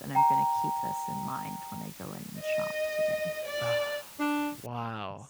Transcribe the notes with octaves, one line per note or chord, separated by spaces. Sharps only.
G5 A#5
D#5
D5
D4